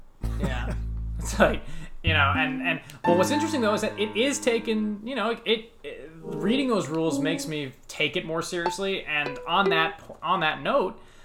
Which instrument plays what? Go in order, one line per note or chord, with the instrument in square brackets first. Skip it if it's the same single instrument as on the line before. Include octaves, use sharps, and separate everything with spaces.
[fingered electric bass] A1
F#2
C4
[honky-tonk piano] G#2 A5
[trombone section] D3 G#3 A#3 G4 G#4 A#4
C4
C#4 D4
[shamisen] A5
B4
G4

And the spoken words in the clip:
Yeah. it's like you know, and and but what's interesting though is that it is taken. You know, it, it reading those rules makes me take it more seriously. And on that on that note,